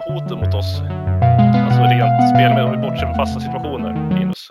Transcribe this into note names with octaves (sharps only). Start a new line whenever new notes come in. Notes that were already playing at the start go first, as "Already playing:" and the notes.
Already playing: E5
D3
F#3
F#2
F#2
D3
F#3
F#2
B2 F5
G#3 F5
B3 F5
B2 F#5
B2 F#5
G#3 F5
B3 F#5
B2 F5
A3 E5
C3 D#5
E3 E5
E2 F5
A3 F#5
C3
E3
E2
A3
D#3
F#3